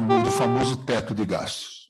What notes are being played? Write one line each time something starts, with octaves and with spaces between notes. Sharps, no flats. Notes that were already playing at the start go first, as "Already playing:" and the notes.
G4
F4
G4